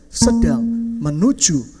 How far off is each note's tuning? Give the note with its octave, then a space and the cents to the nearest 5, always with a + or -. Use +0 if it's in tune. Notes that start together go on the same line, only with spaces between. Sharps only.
A#3 -15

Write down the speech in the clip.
sedang menuju